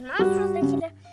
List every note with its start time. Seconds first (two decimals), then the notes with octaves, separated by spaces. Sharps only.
0.19 G3 F#4
0.62 C#3